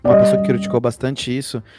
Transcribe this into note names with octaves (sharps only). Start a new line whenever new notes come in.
D5
G3 D#5
G3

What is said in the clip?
Uma pessoa que criticou bastante isso